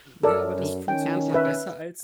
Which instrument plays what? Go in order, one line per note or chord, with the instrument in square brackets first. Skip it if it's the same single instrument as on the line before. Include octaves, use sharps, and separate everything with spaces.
[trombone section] F#2 [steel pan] A4 A#4 D5
[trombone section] D#3 C#4 [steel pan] G5
[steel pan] B4 E5